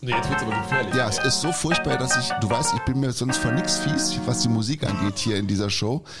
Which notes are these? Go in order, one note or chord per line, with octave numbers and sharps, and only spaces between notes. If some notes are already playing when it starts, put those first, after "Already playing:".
F#3 A3 C4 A#4 D5
A4 C5
G4 A#4
A4 C5
D#5 G5
D#5 G5
D5 F#5
F#3 A#3 D#5 G5
D5 F#5
D#5 G5
D5 F#5
A#4 D5
A#4
A4 C5
D#3 F#3 A#3 D#4 G4
D3 A3 C4